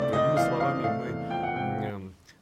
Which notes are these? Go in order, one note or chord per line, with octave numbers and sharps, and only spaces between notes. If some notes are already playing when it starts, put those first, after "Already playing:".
Already playing: C#2 C3 E3 A3 C5 D5
C#2 D#5
E3 F5
C3 F5
A3 F5
E2
F3 G5
F#5
C3 G5